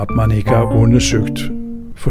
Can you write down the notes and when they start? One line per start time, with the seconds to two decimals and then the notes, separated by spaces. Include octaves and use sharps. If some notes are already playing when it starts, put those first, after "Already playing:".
0.09 C2 A3 D6
0.46 G1 A2 C5 G5 A5 C6
0.71 G#1 C#4
1.11 C#3 A#3 D4
1.50 A#3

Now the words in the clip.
at man ikke har undersøgt for